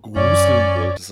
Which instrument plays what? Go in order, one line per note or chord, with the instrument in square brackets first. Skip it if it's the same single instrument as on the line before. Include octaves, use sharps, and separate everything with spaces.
[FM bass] F#2 [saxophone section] C#4 C#5 [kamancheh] D5